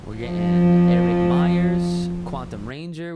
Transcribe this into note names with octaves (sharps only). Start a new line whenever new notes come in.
F2 F3